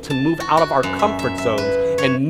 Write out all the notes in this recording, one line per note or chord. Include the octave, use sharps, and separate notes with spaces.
A5
F#4
F#4
F#2
E5
E5
E5
B4
C#5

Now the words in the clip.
to move out of our comfort zones and